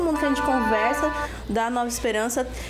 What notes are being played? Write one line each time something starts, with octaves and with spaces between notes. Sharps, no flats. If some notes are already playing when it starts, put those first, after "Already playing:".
D4 B4 D5 A5